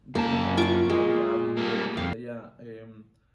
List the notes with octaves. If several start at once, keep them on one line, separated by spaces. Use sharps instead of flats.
F#2 A#3 A5
F4 C#6 D6
A#2 G#3
G3 A#3
F2 F5